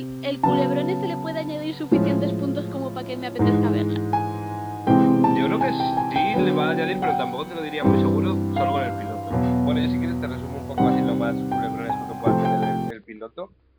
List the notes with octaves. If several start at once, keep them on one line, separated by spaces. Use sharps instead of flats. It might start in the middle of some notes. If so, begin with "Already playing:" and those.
Already playing: C3
C#3 F#3 B3 A5
A2 F3 G#3 C#4
G#2 E3 G#3
G#5
C3 E3 G#3 C4 G5
A5
G#5
G5
G#5
G5
D3 F#3 B3
F#5
G5
G2 E3 G3 C4
F5
E2 B2 F#3
C3 D#3 G3 C4 F#5
G5
G#5
C3 F3 A3 C4 G5
G5
G5